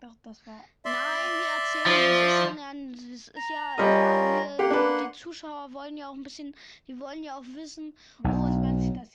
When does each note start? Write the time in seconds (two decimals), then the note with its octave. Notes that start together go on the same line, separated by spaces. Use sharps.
0.85 D5 E5 C6
1.86 F3
3.36 A#5
3.78 G3 C#4 F4 A#4 D#5
4.59 A#3 G4 F#5 C6
4.70 D4 B4
8.24 B1